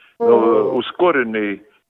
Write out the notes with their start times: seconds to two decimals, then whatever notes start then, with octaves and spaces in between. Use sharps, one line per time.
0.20 A#3
0.31 G#3
0.42 A#3
0.52 C3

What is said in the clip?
Но ускоренный